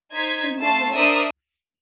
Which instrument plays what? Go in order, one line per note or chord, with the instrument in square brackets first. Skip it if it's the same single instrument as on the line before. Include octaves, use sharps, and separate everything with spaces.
[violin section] D#4 C5 G#6 B6
A3 F4 A5 C7
D4 A#4 C5 D5 E5 D#6